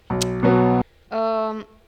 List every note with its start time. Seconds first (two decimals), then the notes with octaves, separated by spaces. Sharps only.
0.10 B1
0.43 B2 F#3 B3 F#4